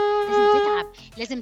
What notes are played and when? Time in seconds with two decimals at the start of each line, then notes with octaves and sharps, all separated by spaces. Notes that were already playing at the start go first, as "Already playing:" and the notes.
Already playing: G#4
0.30 G#4